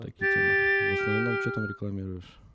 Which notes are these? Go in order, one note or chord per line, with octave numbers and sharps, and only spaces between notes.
G4 A6
F6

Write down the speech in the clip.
Такие темы. В основном, что там рекламируешь?